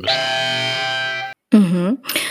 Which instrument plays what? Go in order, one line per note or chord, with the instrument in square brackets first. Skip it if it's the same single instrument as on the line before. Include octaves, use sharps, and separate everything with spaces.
[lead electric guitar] E5 G5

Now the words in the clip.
müssen. Mhm.